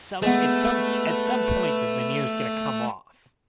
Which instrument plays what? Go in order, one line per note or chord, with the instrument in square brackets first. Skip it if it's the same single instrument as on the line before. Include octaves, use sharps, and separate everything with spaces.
[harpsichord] G#3 B3 [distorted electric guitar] A3 [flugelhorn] B4